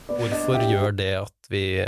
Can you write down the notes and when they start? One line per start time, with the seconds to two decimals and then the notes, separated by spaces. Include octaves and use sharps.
0.09 B3 D5
0.31 D4 D#5
0.54 G4 E5